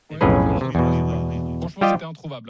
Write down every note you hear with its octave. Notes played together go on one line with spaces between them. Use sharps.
B1 F2 A2 C#4 G#4 B4
C3
E2 B2
G3 F4 G4 D#5